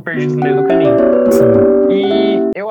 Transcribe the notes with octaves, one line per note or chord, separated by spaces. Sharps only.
B3 F#4
C#4 G4 F#5
C#4 E4 G4 E5
D5
B3 F#4 C#5
B4
A#3 E4 G4 C#5
D5
B3 D4 G4 D5
C#4 G4
F#5
A#3 C#4 E4 G4 E5